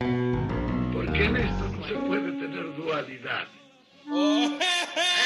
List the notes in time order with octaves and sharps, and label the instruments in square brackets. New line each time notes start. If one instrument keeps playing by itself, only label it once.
[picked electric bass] B2
G#1
A#1
B1
D#2
B1
F#1
[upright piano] C#4
[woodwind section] D4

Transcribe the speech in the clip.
Porque en esto no se puede tener dualidad. Oh.